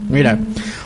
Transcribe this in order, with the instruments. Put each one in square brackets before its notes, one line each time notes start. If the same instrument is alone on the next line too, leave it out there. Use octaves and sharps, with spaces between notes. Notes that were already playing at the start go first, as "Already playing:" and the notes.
Already playing: [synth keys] G#3
A3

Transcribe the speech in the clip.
Mira.